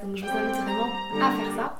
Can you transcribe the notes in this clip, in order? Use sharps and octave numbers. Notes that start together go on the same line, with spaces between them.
G3 C4 G5
A#5
D3 G3 A#3 D4 A#5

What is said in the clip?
Donc, je vous invite vraiment à faire ça.